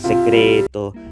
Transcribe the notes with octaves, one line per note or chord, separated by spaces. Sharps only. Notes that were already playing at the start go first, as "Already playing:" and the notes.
C3 F4
G3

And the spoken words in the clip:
secreto,